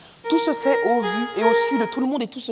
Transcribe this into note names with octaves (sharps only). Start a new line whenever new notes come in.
A#4
A#4
G#4
A#4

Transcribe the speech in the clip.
Tout se sait au vu et au su de tout le monde et tout se